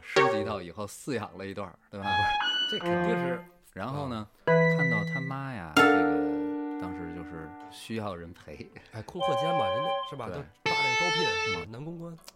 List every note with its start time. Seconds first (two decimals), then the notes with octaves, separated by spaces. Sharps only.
0.16 G4 A#4 C#5
2.04 G#5
2.43 F#6
2.84 F3
4.48 E3 B4 B6
5.76 D4 A4 A#4 F5 F#5
9.20 C#5 G5 C6
10.66 A4